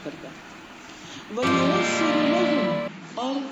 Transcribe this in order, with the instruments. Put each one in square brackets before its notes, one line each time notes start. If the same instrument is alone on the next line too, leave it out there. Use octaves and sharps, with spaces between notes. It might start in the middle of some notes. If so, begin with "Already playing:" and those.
[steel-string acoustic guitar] F3 G#3 [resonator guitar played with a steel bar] G3 [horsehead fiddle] A#3 D5 [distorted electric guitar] E4 F4